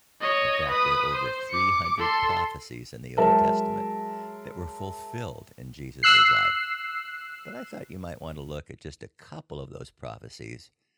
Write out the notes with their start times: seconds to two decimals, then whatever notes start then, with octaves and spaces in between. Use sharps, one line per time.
0.21 C#5 D#5
0.69 B4 D#6
1.14 C5
1.50 D6 C#7
1.98 A4 C6
3.18 F#3 G#3 A#4 E5 A5
6.03 E6 F#6 C7